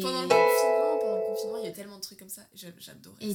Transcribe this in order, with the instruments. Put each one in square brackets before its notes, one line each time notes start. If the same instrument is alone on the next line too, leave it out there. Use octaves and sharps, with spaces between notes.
[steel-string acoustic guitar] A4 B4 C5 E5 G#5